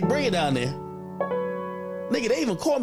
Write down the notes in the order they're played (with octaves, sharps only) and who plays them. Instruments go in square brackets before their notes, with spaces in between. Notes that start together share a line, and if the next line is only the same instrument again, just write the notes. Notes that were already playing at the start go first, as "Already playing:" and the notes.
[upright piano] F#2 D3 F#3 A4
C#5
B4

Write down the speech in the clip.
bring it down there. Nigga, they even called